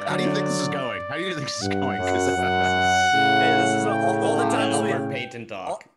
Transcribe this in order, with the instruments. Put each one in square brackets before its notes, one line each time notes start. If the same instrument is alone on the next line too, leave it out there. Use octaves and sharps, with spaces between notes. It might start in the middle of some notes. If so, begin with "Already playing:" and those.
Already playing: [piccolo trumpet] D5
[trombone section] D3 F#3
[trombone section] G2 [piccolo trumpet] F#5
[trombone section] F#2
F#2
A2 C#3
[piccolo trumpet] G5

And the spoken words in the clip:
Oh How do you think this is going? How do you think this is going? This 'Cause, is, uh, this is hey, this is all, all, a all the times of we. Albert Payton All, talk.